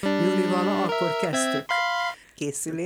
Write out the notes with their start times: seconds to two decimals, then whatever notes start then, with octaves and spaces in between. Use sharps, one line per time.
0.03 G3 D4
0.89 A#4 E5
1.33 C4 E5 G#6
1.69 F5 B5 C6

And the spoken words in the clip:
Julival, akkor kezdtük Készülés.